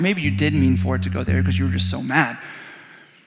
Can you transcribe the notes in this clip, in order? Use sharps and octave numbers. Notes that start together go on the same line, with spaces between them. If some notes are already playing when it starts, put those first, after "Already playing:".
G2
F#2
F#2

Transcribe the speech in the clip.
maybe you did mean for it to go there because you were just so mad.